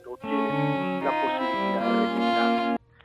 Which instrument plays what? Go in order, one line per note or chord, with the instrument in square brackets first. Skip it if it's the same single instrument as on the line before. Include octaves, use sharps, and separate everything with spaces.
[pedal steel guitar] A3 [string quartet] C#4
[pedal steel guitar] D3
F#3
[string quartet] D#4 [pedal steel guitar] F4
[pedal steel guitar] C4
[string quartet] E4
[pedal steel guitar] G3
[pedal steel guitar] A#3 [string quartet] F4
[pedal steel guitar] C#4
[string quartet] F4
[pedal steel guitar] A#3
C#4